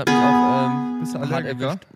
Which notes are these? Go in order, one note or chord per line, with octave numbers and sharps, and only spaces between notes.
B3 G#4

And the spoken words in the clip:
hat mich auch ähm, Bist du hart erwischt.